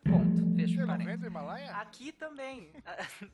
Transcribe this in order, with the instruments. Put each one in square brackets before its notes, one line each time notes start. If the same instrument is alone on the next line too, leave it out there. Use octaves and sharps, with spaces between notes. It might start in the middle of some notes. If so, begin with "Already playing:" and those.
[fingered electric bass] E3 F3 G3 A3